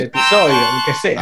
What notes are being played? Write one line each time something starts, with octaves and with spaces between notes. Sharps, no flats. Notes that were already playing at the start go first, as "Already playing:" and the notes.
G5 A#5 C6 E6 G6
A5 C6 C#6 F#6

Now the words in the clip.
episodio, lo que sea.